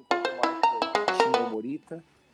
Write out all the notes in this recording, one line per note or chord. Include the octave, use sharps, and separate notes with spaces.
F4
C5
E4
A#5
E4
G#3
F#3
A#4
B3